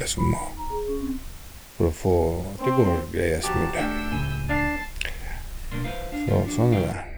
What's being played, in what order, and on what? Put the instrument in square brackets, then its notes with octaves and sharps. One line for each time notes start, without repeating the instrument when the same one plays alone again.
[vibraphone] B5
D#4
A#5
G#4
C#4
C4
[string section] C4
[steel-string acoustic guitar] F3 F#3 [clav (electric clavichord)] G4 [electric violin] A5
[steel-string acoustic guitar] A3 D4 [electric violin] E6 G6
[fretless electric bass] C#2 A2 [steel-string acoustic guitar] G#5
[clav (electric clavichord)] D4 F5 [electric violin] A5 C7
[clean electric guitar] B2 G#3 A#3 D4 A#4 C6
E4 B4 C5 F5
D4 F5
A2 C3 F3 C4 C#4 F4
D4 F#4
D2 B2 F#3 B4 F5 G5